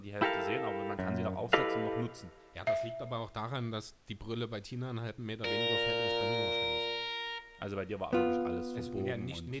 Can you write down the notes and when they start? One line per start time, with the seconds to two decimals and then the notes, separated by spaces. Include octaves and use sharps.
0.22 E4 G4 A4 A#4 F5
0.99 F#2
1.53 E4 G4 A4 B4 D#5 F5
2.67 E5
5.45 A#2 A#4
8.13 B3 F4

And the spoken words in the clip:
die Hälfte sehen, aber man kann sie noch aufsetzen und noch nutzen. Ja, das liegt aber auch daran, dass die Brille bei Tina einen halben Meter weniger fällt als bei mir wahrscheinlich. Also bei dir war wirklich alles verbogen. ja, nicht, nee,